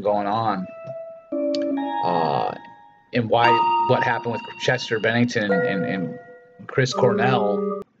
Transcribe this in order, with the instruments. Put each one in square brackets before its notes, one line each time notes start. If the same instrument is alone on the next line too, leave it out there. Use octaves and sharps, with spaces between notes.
[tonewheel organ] E5
C#4 E4 D5
G#5 A#5
[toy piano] F4 D#6 [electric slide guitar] A#5
[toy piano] B4 F5
[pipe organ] G3 G4 G#4